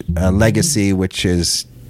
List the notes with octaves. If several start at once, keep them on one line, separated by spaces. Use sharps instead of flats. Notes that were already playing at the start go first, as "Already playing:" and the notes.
E2 F3
A3
D3
F3